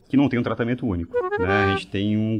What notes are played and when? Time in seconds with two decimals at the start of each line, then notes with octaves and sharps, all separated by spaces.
1.14 B4
1.22 F#4
1.30 G#4
1.39 A#4
1.47 G4